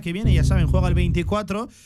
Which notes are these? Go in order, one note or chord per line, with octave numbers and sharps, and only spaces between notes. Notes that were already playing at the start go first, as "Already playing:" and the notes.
D#1 G#1 D2 C3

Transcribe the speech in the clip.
que viene. Ya saben, juega el 24